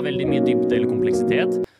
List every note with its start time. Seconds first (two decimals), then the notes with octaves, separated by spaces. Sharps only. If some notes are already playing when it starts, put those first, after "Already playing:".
Already playing: F#3 B3
0.13 F#3
0.23 D#4
0.27 A#3 C#4
0.42 B2
0.71 B2 B3
0.99 F#3
1.13 A#3
1.27 F#3